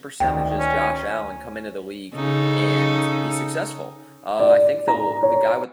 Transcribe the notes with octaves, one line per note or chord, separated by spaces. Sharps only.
D2 D#3 D5 G5 A6
C#4
C#3 D#4 A4
D5
A#5
C#5